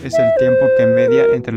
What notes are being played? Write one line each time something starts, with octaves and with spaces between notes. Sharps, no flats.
E5
C5
A#4